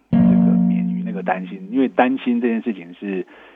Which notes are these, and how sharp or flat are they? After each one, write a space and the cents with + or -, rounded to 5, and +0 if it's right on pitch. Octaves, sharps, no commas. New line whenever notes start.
F#3 -35 A#3 +0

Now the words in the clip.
这个免于那个担心，因为担心这件事情是